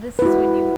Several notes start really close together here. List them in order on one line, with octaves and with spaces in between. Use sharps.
B4 E4 F#4